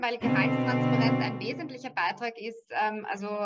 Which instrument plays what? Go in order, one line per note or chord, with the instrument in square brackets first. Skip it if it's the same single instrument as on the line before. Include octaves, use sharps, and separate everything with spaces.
[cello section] B2 D3 C4